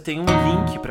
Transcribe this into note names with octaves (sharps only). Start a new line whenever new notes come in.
E2 A#2 D#3 F#3 D#4